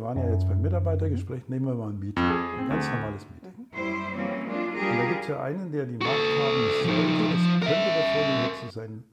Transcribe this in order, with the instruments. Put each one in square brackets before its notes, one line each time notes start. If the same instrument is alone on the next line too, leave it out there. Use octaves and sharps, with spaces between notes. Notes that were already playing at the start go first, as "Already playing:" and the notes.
[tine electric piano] F#2
[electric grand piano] F2
G#4
C4
D2
[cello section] F#2 G3 E4 C5
E3 F#3 G3 A#3 C4 C#4
G#3 A#3 D4 F4
G3 D4 F4 G4 G#4 A#4
[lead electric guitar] F#4 A4
F3 D#4
F3
A#4 E5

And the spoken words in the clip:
waren ja jetzt beim Mitarbeitergespräch, nehmen wir mal ein Meeting, ein mhm. ganz normales Meeting. Mhm. Und da gibt es ja einen, der die Macht haben sollte, das könnte der Vorgesetzte sein,